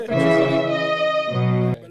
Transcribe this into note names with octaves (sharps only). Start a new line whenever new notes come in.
C#3 E3 E5
D#5
B2 F#3